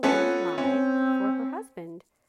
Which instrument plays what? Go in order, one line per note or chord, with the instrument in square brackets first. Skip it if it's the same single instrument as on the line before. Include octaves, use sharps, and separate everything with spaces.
[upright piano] B3 C#4 A4 [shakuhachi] F4
[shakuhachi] C4 [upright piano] C#4